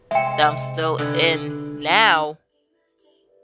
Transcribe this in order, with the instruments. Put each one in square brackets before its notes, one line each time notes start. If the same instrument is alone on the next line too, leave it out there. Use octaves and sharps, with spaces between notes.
[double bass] C3 [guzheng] G#3 C4 [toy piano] E5 G5
[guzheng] D3 G#4 B4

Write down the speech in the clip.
that I'm still in now,